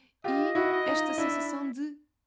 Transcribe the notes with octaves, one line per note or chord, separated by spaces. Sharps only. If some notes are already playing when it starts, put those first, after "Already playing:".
F4 G4 D#5
E4 F#4
D#5
D#4 F4
D4 E4 E5